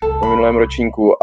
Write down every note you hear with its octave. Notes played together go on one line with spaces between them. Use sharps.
C#2 A4
C2 B5